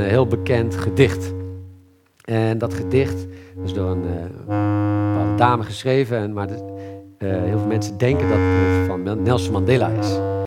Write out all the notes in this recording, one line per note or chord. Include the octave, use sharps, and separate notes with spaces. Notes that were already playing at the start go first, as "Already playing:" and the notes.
Already playing: F#2
F#2
F#2
G#2
G2
G#2
F2
F#2
F#2
A#2
A2
G#2
G2